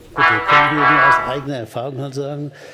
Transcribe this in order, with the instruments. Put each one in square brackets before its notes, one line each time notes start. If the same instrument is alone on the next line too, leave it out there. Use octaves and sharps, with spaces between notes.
[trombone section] B2 E3
D3 G3
B2 E3